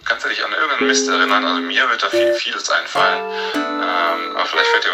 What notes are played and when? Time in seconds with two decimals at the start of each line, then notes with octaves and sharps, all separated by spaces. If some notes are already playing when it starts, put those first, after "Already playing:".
0.81 C4 G#4
2.13 F4 D5
2.95 G3 A4 F5 A5
3.54 A3 B3 D4 E6
4.55 A#4